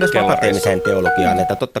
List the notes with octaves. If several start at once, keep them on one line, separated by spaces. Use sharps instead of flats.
G#4 F#6
F#5
A#4
A#4
A#4 F6
F#5 F#6
F#5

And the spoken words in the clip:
myös akateemiseen teologiaan. Mm. Että totta